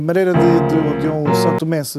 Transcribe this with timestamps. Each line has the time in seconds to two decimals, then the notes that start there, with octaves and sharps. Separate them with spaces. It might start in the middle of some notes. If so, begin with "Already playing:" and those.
0.34 D2 C#3 F3 A#3
1.25 A#2 F#3 A#3